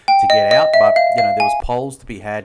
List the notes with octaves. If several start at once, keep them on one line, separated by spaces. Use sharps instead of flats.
G5
D#5
D#5
E5
F5
F5
G#5